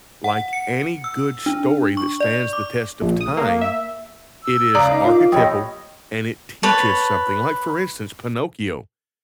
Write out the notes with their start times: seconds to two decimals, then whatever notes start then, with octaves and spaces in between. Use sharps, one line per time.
0.24 F#5
0.53 C#7
1.04 E6
1.46 D4
1.97 C#6
2.20 D5
2.53 D6
3.01 A#1
3.21 D#6
3.37 A#3
3.61 E5
4.43 E6
4.75 C#2 D5 F5 A#5 D6 D#6 D7
4.91 D#4
5.05 F4 A#4
5.32 A#1 G4 C#5 D#5 G5 B5 D#6
6.63 B4 C#5 A5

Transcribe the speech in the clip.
like any good story that stands the test of time, it is archetypal and it teaches something. Like for instance, Pinocchio.